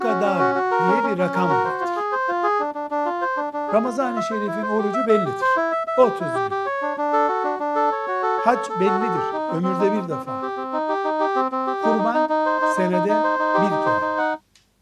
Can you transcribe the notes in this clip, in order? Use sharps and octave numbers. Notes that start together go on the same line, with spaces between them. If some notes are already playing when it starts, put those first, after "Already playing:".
Already playing: F#4
C#4
C#4
F#4
F#4
A#4
C#4
C#4
C#4
A#4
F#4
C5
F4
G#4
C5
F4
G#4
D4
D4
D4
F4
C5
D4
D4
G#4
F4
F4
E5
C5
E4
C5
G4
E5
E5
G4
C5
E4
E5
E5
G4
E4
G4
G4
C#5
D4
D4
A4
F#4
D4
D4
A4
C#5
F#4
A4
C#5
A4
A4
F#4
A4
G4
D#4
C4
C4
D#4
C4
C4
C4
G4
C4
D#4
G4
D#4
G4
C4
C4
G4
D#4
D#4
D#4
D#4
C5
D#4
D#4
D#4
D#4
C5
D#4
G4
D#4
C5
D#4
F#5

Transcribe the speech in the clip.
kadar diye bir rakam vardır. Ramazan-ı Şerif'in orucu bellidir. 30 gün. Hac bellidir. Ömürde bir defa. Kurban senede bir kere.